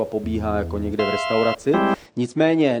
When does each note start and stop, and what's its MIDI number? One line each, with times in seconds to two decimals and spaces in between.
0.24 0.92 40
0.99 1.54 76
0.99 1.54 77
0.99 1.54 84
1.74 1.94 55
1.74 1.94 56
1.74 1.94 60
1.74 1.94 64
1.74 1.94 67